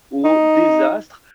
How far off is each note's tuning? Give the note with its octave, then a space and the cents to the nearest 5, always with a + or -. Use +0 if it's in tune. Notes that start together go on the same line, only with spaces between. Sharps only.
D#4 +5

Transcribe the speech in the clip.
au désastre,